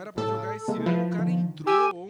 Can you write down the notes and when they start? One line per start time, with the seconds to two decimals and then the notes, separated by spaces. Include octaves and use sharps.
0.18 A2 A4
0.68 C3 G#3 A#3
0.86 F3 E4 B4 B5
1.19 D3 D#3
1.67 G4 G#5 E6